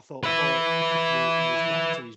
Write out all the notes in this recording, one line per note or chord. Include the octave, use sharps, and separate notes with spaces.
B4 E5